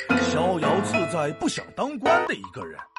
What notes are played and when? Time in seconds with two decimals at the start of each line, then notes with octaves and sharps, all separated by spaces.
0.09 F#1 F3 B3 C4 F6 D#7
0.62 A#1 G#2 F3 C#6
0.94 E5 D#7
2.06 A4 B4 D#5 F#5 G5 A#5